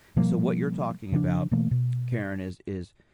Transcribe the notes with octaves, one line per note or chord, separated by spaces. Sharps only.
B2 F3 G3 A#3
C#3 F3 C#4 D4
B2 E3 A3 A#3
B2